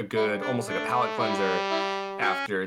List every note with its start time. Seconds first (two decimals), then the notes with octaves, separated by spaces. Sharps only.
0.16 G3 E4
0.42 D4
0.68 A3 D4
1.19 G3 E4
1.71 E4
2.22 F#3 C#4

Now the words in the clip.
a good, almost like a palate cleanser after